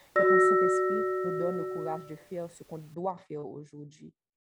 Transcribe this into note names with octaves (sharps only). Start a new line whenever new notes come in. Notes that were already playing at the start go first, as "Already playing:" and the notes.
F#4 D5 E6 A#6